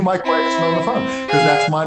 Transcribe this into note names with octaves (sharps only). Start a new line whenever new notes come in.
C4 E4
C4
G#4 F5